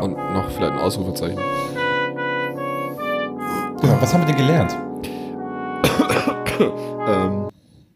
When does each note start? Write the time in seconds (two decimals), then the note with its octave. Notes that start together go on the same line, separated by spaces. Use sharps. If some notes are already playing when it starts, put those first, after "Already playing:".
Already playing: C#3 F3 B3 D4
0.16 G#4
0.56 G#4
1.36 C#5
1.76 B4
2.17 B4
2.57 C#5
2.97 F#2 D3 G#3 B3 D5
3.37 G#4
3.77 F4
5.38 F#4
6.18 B2 G#3 D4
6.98 G#4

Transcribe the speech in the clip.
Und noch vielleicht ein Ausrufezeichen. Genau, was haben wir denn gelernt? Ähm,